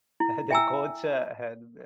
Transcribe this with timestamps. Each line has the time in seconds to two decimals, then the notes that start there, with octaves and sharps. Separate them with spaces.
0.20 E4
0.51 E5 G5 G#5 A#5 E6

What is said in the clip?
eh, del coach, eh,